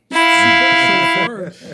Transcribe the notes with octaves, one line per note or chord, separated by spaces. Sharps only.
E4 F5